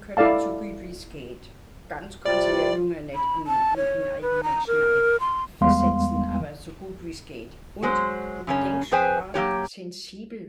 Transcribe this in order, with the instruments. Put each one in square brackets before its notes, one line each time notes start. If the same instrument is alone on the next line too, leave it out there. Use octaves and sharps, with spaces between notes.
[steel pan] E4 A4 D5 F5 A5
[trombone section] C3 G3 [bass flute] F4 [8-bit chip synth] D5
[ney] B5
A5
C#5
B4
A#5
A#4
C6
[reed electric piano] E2 G3 G#3 B3 F5 C6
[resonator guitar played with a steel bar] F#3 G#3 C5
F#2 C#3 C#4
F2 G#4 B4 C5 G5 G#5
F#3 A#3 G4 C#5